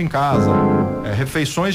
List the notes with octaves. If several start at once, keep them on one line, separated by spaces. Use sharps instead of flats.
G2 D3 F3 G#3 C4